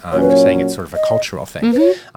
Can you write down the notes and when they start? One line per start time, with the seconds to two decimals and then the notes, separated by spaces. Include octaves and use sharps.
0.12 A#2 F#3 C#4 C#5
0.21 B4
0.30 C#5
0.95 D#5
1.72 B4
1.79 C#5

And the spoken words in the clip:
I'm just saying it's sort of a cultural thing. Mm-hmm.